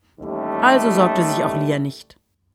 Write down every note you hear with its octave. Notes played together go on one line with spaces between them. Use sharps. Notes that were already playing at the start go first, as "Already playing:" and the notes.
A1 D#2 G3 A3